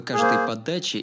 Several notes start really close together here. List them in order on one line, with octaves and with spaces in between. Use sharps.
G#4 A#3 C5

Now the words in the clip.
каждой подаче